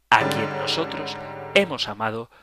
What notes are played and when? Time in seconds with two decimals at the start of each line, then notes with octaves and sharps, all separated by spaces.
0.20 G#2 D3 G3 C#4 A6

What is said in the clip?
a quien nosotros hemos amado